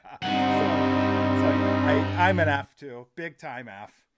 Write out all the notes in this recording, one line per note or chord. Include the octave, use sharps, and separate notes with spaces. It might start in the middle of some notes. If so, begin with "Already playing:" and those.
G2 G3 C4 D#4 F#5